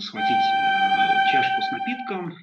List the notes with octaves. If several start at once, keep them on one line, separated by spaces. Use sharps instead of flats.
G5